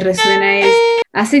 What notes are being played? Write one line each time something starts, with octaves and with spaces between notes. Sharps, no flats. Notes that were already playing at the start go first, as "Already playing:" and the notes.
A4
A#4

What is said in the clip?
resuena es, hace